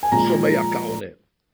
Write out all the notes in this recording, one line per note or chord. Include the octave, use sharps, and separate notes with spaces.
G#5
A#2 F3 G#3 A#5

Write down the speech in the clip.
Shomeya Kaoneh.